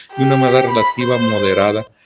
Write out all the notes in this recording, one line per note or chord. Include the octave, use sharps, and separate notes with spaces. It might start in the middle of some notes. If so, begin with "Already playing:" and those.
G4
B5
C5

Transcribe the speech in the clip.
y una humedad relativa moderada